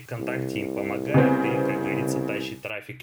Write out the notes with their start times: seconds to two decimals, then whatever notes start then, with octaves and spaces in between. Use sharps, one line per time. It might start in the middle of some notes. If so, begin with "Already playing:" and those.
0.19 C2
1.14 C#3 B3 C4